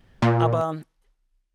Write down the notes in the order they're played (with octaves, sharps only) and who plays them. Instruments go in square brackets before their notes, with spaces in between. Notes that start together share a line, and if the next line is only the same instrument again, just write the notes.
[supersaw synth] A#2